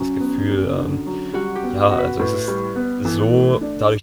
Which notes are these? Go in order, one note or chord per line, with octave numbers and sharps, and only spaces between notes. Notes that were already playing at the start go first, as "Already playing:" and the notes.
Already playing: F#3 C#4
B3
F#2
D3
F#3
G3 F#4
G4
B3
F#4
B4
A2
G3
B3
E3 A4
A3
D4